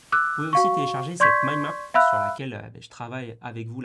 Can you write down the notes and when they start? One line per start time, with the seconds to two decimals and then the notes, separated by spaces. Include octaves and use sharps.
0.12 D6 E6 F#6
0.53 F#4 F5 C#6
1.20 D5 C6 C#6 G6 G#6 B6
1.94 E5 F5 B5 E6 F#6